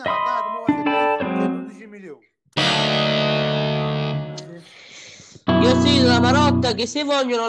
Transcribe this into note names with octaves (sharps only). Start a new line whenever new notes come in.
D#5 E5 B5 C6 D#6
D4
A4 D5 G5 A5 B5
F#3 G#3 C4 C5 C#5
D2 F#3 A#3 D#4
F#2 B2 E4